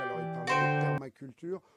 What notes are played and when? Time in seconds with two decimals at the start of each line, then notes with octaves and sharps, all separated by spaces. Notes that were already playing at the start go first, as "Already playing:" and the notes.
Already playing: G4 D5 G5
0.13 E3
0.47 D3 F#4 C5 G5